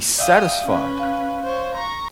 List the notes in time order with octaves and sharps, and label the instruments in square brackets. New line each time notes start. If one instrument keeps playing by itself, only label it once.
[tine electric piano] D5 E5 F5 [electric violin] G5 D#6
[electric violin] C#4 B4
[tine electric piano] F5 F#6
[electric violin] C5 C#5
A#5 C#6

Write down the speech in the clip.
satisfied.